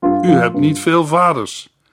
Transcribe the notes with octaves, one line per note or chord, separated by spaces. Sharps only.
G2 F4
F3
G2